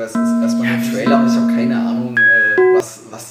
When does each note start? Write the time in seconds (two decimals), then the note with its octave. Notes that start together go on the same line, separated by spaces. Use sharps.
0.15 A#3
1.07 A#3
2.17 G#6
2.58 F#4